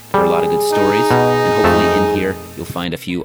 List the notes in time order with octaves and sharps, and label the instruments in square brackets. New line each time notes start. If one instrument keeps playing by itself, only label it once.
[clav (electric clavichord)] G3 [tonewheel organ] G#4
[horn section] D#4
[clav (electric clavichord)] B2
F2 A3 A5